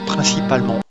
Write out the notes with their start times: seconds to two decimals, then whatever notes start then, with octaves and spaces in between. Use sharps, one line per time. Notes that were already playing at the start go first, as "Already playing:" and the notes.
Already playing: G3 A#3
0.09 D#4
0.25 A#2
0.41 G4
0.59 D#3